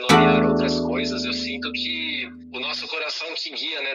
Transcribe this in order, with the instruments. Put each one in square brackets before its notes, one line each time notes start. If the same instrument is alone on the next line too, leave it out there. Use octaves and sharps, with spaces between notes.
[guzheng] E2 A3 D4 F#4